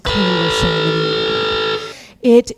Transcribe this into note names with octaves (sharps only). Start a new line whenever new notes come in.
A4 B4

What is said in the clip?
claim your shame anymore. It